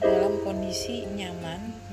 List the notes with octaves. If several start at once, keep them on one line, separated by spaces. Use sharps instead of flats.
E4 G4 G#4 C5 D#5 E5